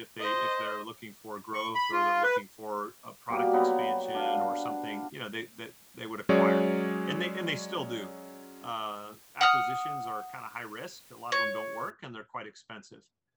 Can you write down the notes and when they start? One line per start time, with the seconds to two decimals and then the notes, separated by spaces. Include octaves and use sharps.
0.20 C5 D#5
1.54 C#6
1.75 B5
1.92 F4
2.23 B4
3.30 B2 G3 A#3 G4
3.52 F#3 B3 A#5 B5
4.14 D4 B4 F5
6.29 F#3 G#3 C#4 G#4 C#5 D5
9.41 F#5 D#6 F6
11.32 C#5